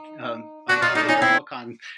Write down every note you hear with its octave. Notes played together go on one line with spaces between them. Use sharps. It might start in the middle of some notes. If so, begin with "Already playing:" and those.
Already playing: D#4
D4 F#4
D#4 F4
D4 D#4
C#4 D#4
C4 E4